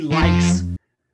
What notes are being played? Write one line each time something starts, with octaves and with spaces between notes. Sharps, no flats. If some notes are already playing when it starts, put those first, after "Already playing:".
E3
F2 F3